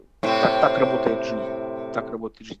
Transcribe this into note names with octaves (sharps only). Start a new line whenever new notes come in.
A2 C3 C4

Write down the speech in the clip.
Так, так работает жизнь так работает жизнь.